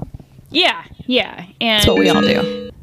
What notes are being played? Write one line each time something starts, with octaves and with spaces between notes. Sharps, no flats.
A#4
D4
A#4
G#3
B4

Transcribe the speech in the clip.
yeah, yeah. And That's what we all do.